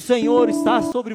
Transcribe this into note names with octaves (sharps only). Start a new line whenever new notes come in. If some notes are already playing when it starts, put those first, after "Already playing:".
D4
E4
D4
E4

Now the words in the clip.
Senhor está sobre